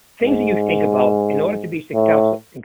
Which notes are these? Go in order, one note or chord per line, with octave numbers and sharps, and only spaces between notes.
G#2
A2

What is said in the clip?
things that you think about in order to be successful,